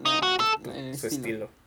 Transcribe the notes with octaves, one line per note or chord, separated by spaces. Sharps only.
D#4
F#4
A4